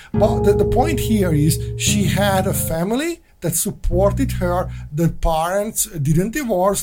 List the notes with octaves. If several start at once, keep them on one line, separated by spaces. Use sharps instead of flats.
C2 F#2 A#2 A3 G#4
F2 C#3 G#3
F3
B1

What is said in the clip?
But the, the point here is she had a family that supported her. The parents didn't divorce.